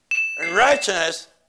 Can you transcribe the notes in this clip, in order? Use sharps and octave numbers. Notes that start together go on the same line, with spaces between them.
E7
C7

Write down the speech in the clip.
And righteousness